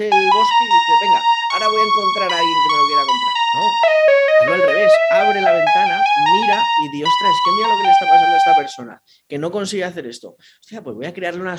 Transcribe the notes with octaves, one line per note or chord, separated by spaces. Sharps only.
G#5
B5
A#5
A#5
C#6
B5
C#6
B5
A#5
A#5
E5
D#5
C#5
D#5
C#5
D#5
E5
G5
E5
G#5
G5
G#5
A#5
G#5
A#5
B5
B5
C#6
A#5
G5